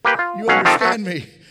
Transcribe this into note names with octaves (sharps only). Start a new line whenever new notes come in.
A#3 G4 B4 G5
F4
B1 F#3 C#4 F5 F#5
D#3 F3 C4 F4 G4 A4
F#3 A3